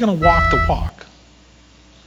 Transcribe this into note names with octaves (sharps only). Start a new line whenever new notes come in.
D#1 G#1 E2 E5